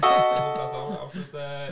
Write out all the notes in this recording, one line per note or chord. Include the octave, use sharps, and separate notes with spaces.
F#4 A4 D#5 E5